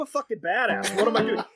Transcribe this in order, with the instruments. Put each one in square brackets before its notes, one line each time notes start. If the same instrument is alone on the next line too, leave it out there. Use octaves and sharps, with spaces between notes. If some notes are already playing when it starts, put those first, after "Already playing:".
[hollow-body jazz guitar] G2 G3 [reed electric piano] B4 G5
[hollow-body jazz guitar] A3 D4 D#4
[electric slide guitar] F#3 A4 [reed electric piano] A3 [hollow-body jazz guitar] C#4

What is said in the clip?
a fucking badass. What am i doing?